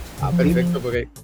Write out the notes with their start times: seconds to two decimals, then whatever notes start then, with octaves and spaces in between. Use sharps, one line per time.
0.21 C#3
0.27 C3
0.32 F3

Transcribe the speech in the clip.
Ah, perfecto, porque